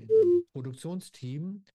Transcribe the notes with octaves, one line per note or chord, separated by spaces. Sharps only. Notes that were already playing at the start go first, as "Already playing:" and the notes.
A4
F4